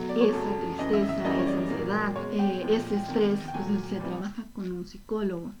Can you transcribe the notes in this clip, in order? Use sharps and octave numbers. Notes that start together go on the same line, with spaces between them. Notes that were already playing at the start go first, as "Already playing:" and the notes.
Already playing: B2 F#3 A3
D5
C#5
F#2 C#3 F#3 A3 A4
F#2 C#3 E3 D#5
E5
E5
F#2 C#3 E3 G3 A#3 D#5
C#5
D5
A#2 F#3 A#3
B2 G#3 C#5
G5
A#2 F3 G#3
E2 C3 D#3
G5
A#2 F#3 A3 G#5
C3 E3 G3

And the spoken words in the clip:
esa tristeza, esa ansiedad, eh, ese estrés, pues se trabaja con un psicólogo.